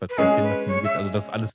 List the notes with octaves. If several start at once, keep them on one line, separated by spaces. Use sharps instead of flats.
B4
G#3 C#4 G#4
B4
C#5
E5